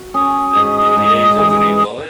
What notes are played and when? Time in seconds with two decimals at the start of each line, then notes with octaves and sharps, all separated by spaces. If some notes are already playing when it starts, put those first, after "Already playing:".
Already playing: F#4
0.14 C#4 D#6
0.56 G#2
0.97 G#2
1.38 E3